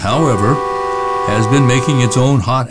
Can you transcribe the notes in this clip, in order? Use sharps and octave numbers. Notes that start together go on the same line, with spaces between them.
F#4 G4 B4